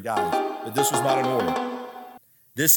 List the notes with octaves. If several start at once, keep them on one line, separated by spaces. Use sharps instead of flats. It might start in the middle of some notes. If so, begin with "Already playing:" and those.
F4 G#4
D#4 G4
F4 G#4
F4 G#4
D#4 G4
C4
B3
C4
B3